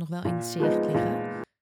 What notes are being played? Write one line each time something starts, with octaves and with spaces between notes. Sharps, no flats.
A#2
F3 G#3 B3 D#4
A#2